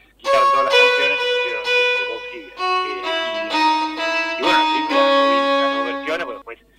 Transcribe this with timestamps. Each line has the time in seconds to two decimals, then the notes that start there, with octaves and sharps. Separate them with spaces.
0.24 C#5
0.70 B4
1.17 B4
1.64 B4
2.57 F#4
3.03 E4
3.50 D#4
3.97 E4
4.42 D#4
4.90 C#4